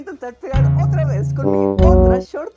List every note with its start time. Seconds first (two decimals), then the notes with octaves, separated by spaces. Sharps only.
0.53 E2 C#3
1.44 G2
1.79 A#1 E2 F#3